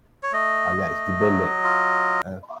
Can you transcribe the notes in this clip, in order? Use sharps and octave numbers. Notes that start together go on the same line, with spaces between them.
C#5
A3 D#5
A3
F#3
F4